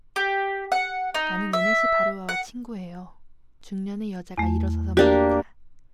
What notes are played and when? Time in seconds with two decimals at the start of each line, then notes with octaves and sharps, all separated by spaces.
0.16 G4
0.72 F#5
1.15 D#4
1.53 E5
2.29 F#5
4.38 E2 A3
4.97 A#3 D4 F#4 G4